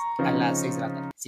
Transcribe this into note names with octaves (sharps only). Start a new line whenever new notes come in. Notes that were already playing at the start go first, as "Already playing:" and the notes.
Already playing: A#5 C#6
C#3 F3 C4 D#4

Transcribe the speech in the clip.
A las 6 de la tarde. sí.